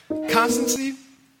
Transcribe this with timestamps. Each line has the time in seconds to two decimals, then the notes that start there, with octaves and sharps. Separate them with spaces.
0.10 D#4
0.29 A#4
0.48 B3